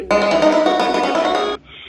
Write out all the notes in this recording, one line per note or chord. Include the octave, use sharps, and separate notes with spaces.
G#3
G#3
E3
D#4
E4
F#4
B3
B3
C#4
E4
F#4
G#4